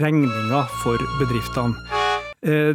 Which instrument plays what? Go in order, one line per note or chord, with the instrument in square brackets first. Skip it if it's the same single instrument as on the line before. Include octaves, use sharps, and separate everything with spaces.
[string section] C#5 [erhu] E6
[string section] A#1 F6 [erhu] C#6
[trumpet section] F#4 G#4 [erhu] D5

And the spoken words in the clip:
regninga for bedriftene. Eh,